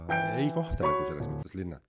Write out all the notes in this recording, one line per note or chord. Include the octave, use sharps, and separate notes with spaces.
E3 G5 G6 D7
F#4 C#5 B5 C#6
D1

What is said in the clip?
ei kohta nagu selles mõttes linna.